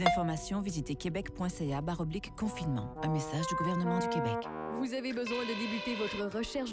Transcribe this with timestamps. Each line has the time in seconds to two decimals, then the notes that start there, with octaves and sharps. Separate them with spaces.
0.06 F5
2.43 B2
2.95 D#3
3.39 C5
3.82 A#3
4.42 D#2
5.27 B4 C5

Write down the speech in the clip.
d'informations, visitez québec.ca confinement. Un message du gouvernement du Québec. Vous avez besoin de débuter votre recherche